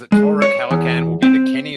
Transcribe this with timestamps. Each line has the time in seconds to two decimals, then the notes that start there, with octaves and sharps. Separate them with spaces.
0.12 G#3
0.42 C#5
0.71 E2
1.22 C4